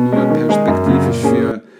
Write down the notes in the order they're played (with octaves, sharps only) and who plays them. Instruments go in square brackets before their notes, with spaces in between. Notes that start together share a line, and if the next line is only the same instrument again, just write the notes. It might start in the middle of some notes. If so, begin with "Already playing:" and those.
Already playing: [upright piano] B2
G#3 C#4
D#3
G#3 D#4 G#4
F#2
C#3 F#3
A#2
A#3 C#4 G#4